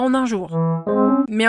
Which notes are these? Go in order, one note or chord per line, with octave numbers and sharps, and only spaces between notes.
E3
G#3 C4 C5
C#4